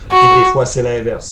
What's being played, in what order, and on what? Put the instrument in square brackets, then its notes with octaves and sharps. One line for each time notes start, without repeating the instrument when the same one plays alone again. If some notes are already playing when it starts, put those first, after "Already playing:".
[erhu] F#4